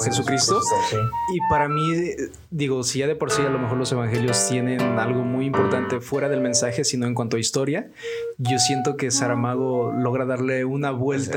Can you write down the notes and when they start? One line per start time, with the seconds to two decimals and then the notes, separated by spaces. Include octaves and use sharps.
0.06 G5
0.25 F5
0.48 D6
0.64 A#5
0.93 E6
1.12 A#5
1.39 A5
1.68 E6
3.30 D#2 A3 D#6 F#6
4.14 A4 A5
4.28 G3 B4 D5 F5
4.79 G2 G3 E4 F4 D5
5.54 G2 A3 A#5 D6
6.13 G3 A3 A4
8.03 A#4
8.46 F#5
9.12 C#4
9.54 A4
9.72 F5